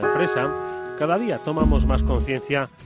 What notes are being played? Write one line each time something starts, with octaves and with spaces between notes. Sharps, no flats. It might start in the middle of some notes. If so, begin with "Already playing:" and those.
F#4 G#4 D#5
G1 C#2 A3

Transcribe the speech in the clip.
empresa. Cada día tomamos más conciencia